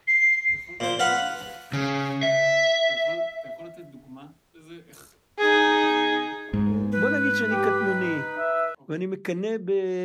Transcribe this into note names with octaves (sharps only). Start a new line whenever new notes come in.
C7
A#2 C5
B4 F5 F#5
C#3
E5
D#4 G#4
G#2
B4
G4
D#4
E5